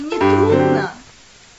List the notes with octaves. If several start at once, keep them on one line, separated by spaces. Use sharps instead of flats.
A4
G2 G4
D3 F#3 C4
G4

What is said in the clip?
не трудно